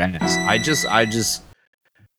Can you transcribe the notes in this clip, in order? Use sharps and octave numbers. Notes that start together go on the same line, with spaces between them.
F2 E4 F#4 B6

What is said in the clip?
ass. I just, I just.